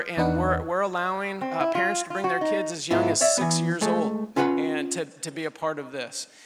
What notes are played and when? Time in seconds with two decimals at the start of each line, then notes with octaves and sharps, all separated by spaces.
0.17 E2 D4 D#4 B4 F#5
1.41 C4
1.61 E4
1.75 F4
2.10 F4
2.24 F#4
2.41 D#4
2.91 G#2 B3 E4 F4
3.21 C#5 D5 E5
3.37 E3 B3
3.81 G#3 A3
4.36 C#4 F4 B4 F#5 G#5 B5